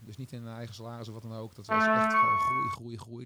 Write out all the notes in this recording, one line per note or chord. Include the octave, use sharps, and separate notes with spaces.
A3
C#6